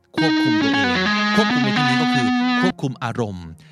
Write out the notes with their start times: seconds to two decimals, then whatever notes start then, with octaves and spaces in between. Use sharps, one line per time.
0.18 D#4
0.62 C#4
0.74 C#4
0.84 B3
0.95 F#3
1.06 G#3
1.51 B3
1.64 G#3
1.76 B3